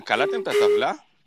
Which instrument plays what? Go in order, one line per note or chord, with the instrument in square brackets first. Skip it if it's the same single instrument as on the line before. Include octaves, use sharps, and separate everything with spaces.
[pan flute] G4
G#4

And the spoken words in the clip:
קלטתם את הטבלה?